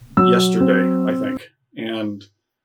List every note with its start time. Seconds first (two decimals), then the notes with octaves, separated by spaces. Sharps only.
0.17 F#3 E6
0.60 C4